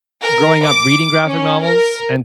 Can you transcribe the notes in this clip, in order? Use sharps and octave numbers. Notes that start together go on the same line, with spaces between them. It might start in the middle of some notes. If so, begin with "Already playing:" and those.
A#4
D6
C#4
A#4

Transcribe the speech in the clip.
growing up reading graphic novels and